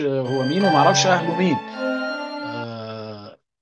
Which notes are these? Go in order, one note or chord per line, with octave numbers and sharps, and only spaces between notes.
C#3 G6
B4 D5 G5 A5
A3 C#4 A5
C4 D#5 F6
D4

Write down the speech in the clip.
هو مين وما أعرفش أهله مين. آه،